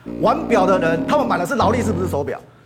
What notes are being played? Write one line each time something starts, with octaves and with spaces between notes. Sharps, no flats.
A#1
A#3 C4 D#5
D#1
F1 F#2